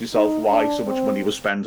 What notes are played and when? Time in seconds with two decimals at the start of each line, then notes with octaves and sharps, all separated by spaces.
0.13 D#4
0.50 D4
0.87 C4